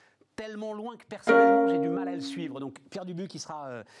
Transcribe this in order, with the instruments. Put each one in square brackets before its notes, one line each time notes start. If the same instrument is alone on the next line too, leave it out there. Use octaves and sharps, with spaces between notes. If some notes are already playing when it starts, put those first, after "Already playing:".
[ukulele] C#4 A#4 D#5 F5